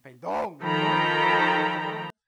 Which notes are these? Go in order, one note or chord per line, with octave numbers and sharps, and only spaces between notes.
D#3 F3 A4 G5 A#5 B5